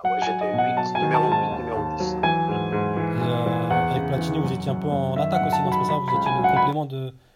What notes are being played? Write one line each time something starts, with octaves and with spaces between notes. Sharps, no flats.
F#3 F#5
G#5
F#3
D#5
B2 F#5
F#3 A5
G#5
D#3
A5
G#2
A5
D#2
D#2
F#3
E3 G#5
G#2
G#2
E3
E3
E3
E2 F#5
C#3
E3
F#2
F#2
F#2
D#3 E5
F#5
F#2
A5
F#3
B5
F#3 B5
B5
C#2
G#5
F#3
F#5
B5